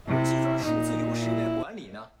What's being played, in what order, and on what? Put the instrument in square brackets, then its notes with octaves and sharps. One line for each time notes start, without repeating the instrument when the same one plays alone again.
[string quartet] C3 [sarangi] E4
[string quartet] A#2 [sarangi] D#4
[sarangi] E4